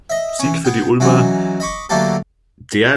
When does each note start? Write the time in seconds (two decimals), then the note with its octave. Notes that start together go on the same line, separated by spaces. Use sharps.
0.10 D#5 E5
0.39 E3 C#4
0.65 B3 G#4 G5
1.00 E3 F#3 C#4 D#4 F#4
1.60 D#5 B5 C#6 D6
1.89 D3 F#3 A3 A#3 G4 A4